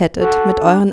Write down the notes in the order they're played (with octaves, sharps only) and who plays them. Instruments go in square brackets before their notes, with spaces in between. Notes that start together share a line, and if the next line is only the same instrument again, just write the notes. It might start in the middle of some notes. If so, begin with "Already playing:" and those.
[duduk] F#4 [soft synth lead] A4
[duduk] D4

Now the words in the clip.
hättet mit euren